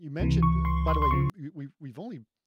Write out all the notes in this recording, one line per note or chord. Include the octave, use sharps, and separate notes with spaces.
C#2 C3 E3
C#6
C6
C6
C6
C#3 F3 C#6